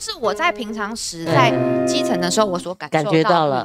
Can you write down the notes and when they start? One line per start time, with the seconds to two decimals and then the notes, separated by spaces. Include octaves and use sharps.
0.24 G#3
1.26 C3 C4 E4 F4 D#5